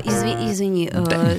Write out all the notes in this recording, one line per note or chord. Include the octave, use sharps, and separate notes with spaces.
A#2 A#4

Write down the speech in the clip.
изви- извини, э, Да.